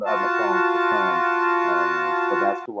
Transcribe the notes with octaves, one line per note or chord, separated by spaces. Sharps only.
F4 F#4 A5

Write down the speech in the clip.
the other songs to come. Uh, but that's who